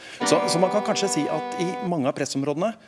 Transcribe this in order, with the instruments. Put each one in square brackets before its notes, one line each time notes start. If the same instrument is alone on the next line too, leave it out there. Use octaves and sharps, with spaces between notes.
[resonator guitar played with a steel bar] G3 A#3 D4 G4 A#4 [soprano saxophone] B3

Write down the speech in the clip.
Så, så, man kan kanskje si at i mange av pressområdene